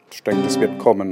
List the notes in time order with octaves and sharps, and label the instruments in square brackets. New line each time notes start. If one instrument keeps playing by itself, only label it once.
[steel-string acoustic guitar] C#3 G3 C4 G4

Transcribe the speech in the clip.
Ich denke, das wird kommen.